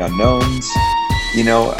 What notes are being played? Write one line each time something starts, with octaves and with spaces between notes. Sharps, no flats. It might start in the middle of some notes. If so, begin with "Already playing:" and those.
C#6
A#5
B6